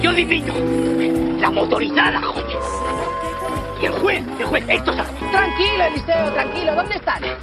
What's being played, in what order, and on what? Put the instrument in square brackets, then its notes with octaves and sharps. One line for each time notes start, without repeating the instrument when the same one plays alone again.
[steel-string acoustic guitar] E3 [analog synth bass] C4
[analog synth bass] D4
[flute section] B4 C#5 E5 C6
[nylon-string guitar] G#4 [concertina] G#5 B5 C#6
[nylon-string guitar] G3 G#3 [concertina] G#5 F#6